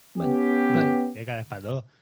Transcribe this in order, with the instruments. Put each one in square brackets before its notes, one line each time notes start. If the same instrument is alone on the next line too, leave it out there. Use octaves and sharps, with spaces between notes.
[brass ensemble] B3 C#4 G4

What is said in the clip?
Bueno, vale. vale. para todo.